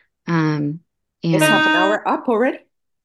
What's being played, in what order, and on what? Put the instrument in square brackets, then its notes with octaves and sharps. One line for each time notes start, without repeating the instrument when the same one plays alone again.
[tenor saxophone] D#4